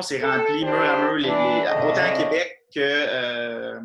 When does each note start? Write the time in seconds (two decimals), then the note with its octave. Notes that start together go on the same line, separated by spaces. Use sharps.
0.21 A4
0.62 D4 E4 G4 C5
1.23 E3 D4
1.65 F2 A2 C#3 A3 D4 D#5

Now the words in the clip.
c'est rempli mur à mur, les, autant à Québec que euh,